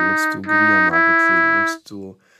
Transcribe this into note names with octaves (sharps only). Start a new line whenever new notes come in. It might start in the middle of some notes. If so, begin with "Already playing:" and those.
Already playing: D#4
D#4
E4